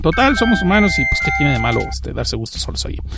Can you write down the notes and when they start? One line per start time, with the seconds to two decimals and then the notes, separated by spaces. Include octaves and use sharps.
0.12 E6 G6 C#7
0.36 E5 G5 G6
0.71 C7
1.20 G5 F6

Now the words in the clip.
Total, somos humanos y pues, ¿qué tiene de malo este, darse gusto solos ahí?